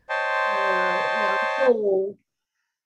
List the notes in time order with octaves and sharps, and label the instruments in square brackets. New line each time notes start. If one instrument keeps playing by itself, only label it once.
[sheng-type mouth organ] C5 C#5 D#5 G5 A5 C6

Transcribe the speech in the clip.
呃，然后